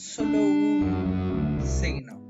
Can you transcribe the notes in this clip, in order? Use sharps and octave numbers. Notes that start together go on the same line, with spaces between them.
D4
F#2
F#2
D2
C2